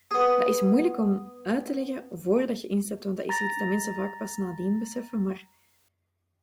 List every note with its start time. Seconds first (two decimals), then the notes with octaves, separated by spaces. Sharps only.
0.11 B3 G#4
3.29 A#5 A6 A#6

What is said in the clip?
dat is moeilijk om uit te leggen voordat je instapt, want dat is iets dat mensen vaak pas nadien beseffen, maar